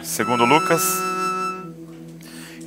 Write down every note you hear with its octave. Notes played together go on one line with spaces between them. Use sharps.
F#3 E6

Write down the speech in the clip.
segundo Lucas. E